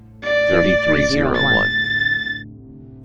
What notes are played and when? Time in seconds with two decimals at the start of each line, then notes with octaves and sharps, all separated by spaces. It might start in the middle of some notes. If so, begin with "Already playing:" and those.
0.23 D5
1.34 A6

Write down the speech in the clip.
3301.